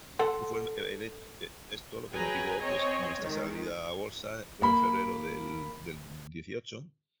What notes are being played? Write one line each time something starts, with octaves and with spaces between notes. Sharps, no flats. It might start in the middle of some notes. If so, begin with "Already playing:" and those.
A4 F#5 C6
F#3 G#4 B4 G5 G#5 A#5
C4 C#5 D#5 G#5
D#3 G#3
A#3 B5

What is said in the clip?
Y fue el, eh, esto lo que motivó pues nuestra salida a bolsa. Fue en febrero del, del 18